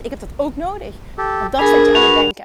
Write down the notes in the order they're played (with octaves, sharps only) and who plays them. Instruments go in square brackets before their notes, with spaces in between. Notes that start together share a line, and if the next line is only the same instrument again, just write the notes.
[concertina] G4 A4
[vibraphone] D4 A#4 [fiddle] G#4 [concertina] B5
[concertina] F#4 B4 [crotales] F7